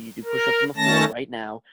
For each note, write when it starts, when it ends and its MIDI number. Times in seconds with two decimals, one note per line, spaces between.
0.25 0.64 70
0.76 1.05 51
0.76 1.05 57
0.76 1.05 61
0.76 1.05 81
0.76 1.05 94